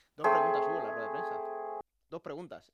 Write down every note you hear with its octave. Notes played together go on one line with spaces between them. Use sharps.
A3 C4 G#4